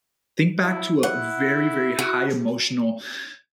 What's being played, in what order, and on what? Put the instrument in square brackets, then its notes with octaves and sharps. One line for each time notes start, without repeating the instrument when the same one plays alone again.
[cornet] E4
[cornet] E4 [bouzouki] F#5
[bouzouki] F#4